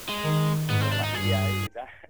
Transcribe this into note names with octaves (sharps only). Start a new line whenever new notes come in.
G#3
D#3
G#2 B3
C4
D4
D#4
G2 G#4